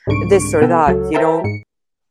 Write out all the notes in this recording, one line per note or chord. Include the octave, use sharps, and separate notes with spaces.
C2 G#2 D3 C#6 D7
B2 B3 A4 B4 G5
C#2 F#3 A4
A#4 C5 E5 G5 A5 A#5
G#2 C#7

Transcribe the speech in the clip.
this or that, you know.